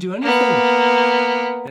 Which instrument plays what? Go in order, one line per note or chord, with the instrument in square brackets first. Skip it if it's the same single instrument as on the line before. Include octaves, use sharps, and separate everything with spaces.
[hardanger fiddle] A#3 B3